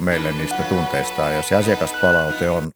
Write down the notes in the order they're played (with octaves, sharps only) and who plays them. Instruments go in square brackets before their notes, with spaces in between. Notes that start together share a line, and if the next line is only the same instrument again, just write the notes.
[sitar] D3 E3 D4 [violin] A4 B4
[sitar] F#3 F4 [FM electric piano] F#5
[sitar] B3 D#4 D#5
[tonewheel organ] F#6
[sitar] B3 D#4 F4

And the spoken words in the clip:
meille niistä tunteistaan ja se asiakaspalaute on